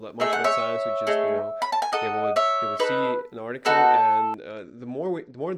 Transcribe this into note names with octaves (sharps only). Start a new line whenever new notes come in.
A3 D#4 G#4 E5
F#5
C#5 E5
A3 D#4 G#4
B5
A5
G#5
D#4 A4 D#5 F#5
C#5 E5
D#4 A4 B4
B3 D#4 F#4 A4